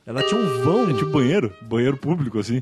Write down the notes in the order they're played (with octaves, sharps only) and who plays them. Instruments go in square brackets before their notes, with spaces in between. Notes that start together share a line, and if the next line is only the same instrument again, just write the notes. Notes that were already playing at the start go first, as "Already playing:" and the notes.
[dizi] G4 [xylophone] G#4 D#5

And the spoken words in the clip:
Ela tinha um vão. É tipo banheiro, banheiro público, assim.